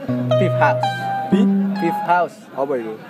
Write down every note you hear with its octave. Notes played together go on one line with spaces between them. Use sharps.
B2
D#5
G5
G3
G#5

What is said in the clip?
beef house Bi? beef house Apa itu?